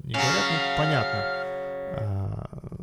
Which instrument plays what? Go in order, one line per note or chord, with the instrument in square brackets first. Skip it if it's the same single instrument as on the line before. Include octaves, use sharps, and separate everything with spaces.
[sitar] C#3 F#3 [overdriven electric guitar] F5